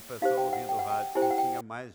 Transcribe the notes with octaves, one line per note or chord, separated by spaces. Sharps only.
D#4 G4 C5 F5
G5
F#5
G5
F#5
G5
E4 G4 C5 G#5
G5
F#5
G5